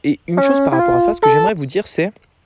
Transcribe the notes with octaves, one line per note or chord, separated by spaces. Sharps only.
C#4
E4
F4
A4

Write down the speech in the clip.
Et une chose par rapport à ça, ce que j'aimerais vous dire, c'est